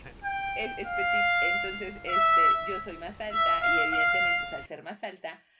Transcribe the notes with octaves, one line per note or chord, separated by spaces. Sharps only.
G5
F5
E5
E5
F5
F5